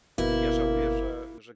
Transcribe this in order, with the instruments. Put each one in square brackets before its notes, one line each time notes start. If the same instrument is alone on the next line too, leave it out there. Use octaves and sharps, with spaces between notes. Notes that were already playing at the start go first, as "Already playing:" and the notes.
[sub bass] G1 [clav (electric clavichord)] B2 [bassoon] A#3 [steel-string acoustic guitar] E4